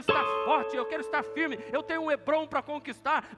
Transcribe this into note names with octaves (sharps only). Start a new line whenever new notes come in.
A4 C#5 C6 C#6 D#6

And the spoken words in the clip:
estar forte, eu quero estar firme. Eu tenho um Hebron para conquistar.